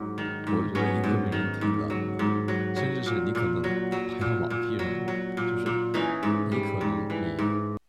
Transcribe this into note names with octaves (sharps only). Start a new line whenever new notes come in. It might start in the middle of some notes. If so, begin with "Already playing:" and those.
Already playing: G#2 F#3
D#3
G#2
F#3 B3 C#4
G#2
D#3
G#2
F#3
G#2
F#3
F#3
A#2
A#2
F#3
F#3
A#2
A#2
F#3
F#3
A#2
A#2
E3 C#4 D#4
G#2
G3
G#2
E3
G#2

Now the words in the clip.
我觉得迎合别人挺难的，甚至是你可能拍到马屁上这种，就是你可能你